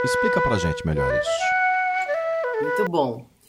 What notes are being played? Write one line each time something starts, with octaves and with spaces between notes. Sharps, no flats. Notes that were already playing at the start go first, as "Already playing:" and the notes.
Already playing: B4
B4
D5
E5
F#5
D5
E5
B4
A4
B4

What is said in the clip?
Explica pra gente melhor isso. Muito bom.